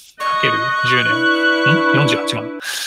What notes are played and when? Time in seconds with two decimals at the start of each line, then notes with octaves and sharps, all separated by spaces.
0.20 D#5 C#6 F#6
1.08 D4 E4 B4